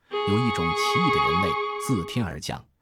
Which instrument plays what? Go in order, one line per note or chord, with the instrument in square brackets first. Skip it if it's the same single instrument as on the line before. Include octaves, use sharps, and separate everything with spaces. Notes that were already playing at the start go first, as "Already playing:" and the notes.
[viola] G#4 C#6